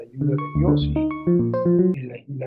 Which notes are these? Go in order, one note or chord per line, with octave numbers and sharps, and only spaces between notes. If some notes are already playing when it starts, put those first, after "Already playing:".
D3
C#6
D2
D3
D2
D#4
C#6
F3
A#2
C5
F3
F#3